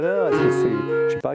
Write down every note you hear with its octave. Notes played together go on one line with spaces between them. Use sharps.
B4
A#4
G#4
D#3
C#3 F#4
F#4
F4
A#4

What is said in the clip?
l'heure. Est-ce que c'est, je sais pas,